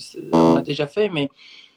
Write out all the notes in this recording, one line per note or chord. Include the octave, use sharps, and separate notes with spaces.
E2